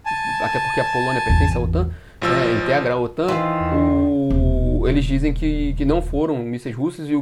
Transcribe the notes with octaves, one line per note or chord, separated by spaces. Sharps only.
G#5 A5
G#1 E2
A1 F3 E6
D#3 E3 F4 C5
E2
D#1 B2